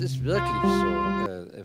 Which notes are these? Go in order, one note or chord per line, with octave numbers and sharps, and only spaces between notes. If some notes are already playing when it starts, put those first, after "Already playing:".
Already playing: C3
C2
F4
G3 F4
G3